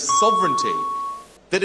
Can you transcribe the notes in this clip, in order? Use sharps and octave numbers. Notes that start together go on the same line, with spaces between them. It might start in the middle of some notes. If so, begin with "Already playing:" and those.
C#6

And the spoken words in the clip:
sovereignty that